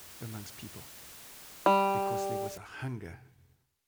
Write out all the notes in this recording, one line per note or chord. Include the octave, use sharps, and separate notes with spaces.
G3